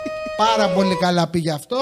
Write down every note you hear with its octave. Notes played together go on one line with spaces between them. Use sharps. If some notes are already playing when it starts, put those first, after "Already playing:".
Already playing: D#5
C#5
B4